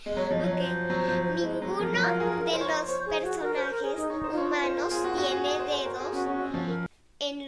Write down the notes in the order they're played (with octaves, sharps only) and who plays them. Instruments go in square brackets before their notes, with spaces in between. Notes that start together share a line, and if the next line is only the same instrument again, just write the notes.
[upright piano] G#3
[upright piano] F#3 [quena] C#5
[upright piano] F3 [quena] D#5
[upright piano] F#3 [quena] C#5
[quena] C5
[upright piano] F#3
F3
G#3
F#3
[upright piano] F3 [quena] A#4
[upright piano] F#3
F4
G#4
C5
C#5
[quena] C5 [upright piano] C#5
[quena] G#4
F#4
A#4
C5
A#4
G#4
[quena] D#4 [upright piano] D#5
[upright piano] C#5
[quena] D#4
[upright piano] C5
[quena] F4
[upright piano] C#5
C5
A#4
G#4
F#4
F#4
G#4
G#4
[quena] F#4 [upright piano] C5
[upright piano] C5
A#4
G#4
[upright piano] C#4 [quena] F#4
[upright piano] C#4
C4
F3
[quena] A#4